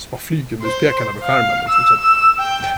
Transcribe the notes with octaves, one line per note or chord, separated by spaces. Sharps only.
C5
F5
E6
E6
G5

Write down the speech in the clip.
så bara flyger muspekaren över skärmen liksom. Så att